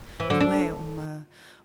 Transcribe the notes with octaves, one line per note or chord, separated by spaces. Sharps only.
E3
D3
D4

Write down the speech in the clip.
É não é uma,